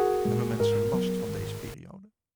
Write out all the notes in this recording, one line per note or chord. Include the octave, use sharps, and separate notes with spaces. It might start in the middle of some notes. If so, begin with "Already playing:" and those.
Already playing: F#4 G#4 A#4
A#2 G#3
G#2 A#4
F#3 B3
G#1